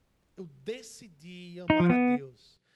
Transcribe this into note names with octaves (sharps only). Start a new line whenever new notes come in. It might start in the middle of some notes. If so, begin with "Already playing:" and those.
D#4
F3
B3